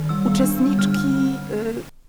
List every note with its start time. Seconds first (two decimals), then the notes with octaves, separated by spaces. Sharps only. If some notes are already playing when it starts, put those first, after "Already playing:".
Already playing: D#3
0.09 G3 E6
0.27 B3
0.44 D4
0.62 G3
0.78 D3 F6
0.96 G3
1.12 C4